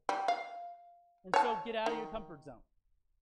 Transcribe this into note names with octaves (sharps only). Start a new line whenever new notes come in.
G3
F5
C#5 A5
D#3